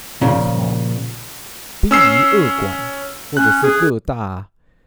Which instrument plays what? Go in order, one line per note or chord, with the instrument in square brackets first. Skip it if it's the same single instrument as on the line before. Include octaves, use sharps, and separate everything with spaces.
[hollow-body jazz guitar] A#2 C#3 F3
[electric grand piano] C#4 E6 C7
[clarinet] C#4 [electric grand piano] F#6
[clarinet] G#4